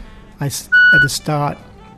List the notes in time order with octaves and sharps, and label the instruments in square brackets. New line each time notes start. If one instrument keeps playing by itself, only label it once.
[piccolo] F#6